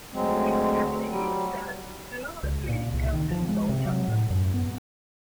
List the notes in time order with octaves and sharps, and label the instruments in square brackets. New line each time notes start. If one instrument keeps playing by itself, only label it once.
[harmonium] D2 F#3 G#3 C4
F#3 G3
[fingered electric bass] C#2
A#2
C2
D#3
F3
G#3
C3
F#3
A2
F#2
B3